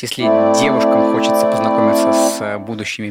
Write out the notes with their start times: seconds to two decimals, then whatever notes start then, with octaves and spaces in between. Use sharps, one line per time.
0.19 A3 C4 E4 D5